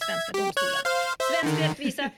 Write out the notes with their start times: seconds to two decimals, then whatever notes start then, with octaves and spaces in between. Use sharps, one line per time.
0.01 E5 G#6
0.34 G4
0.57 C#5 F#6 G#6
0.85 C5 F5
1.19 C5 E5
1.43 D3 D#3